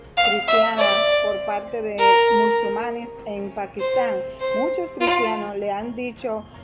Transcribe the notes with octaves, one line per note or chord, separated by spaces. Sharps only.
F5
E5
D5
A#4
C5
C5
F4